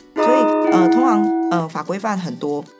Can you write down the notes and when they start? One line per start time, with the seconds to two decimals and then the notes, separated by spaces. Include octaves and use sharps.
0.16 D#4 F4 G#4 D#5 A#5 D#6
0.64 E4 F#5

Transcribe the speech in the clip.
所以，呃，通常，呃，法规范很多，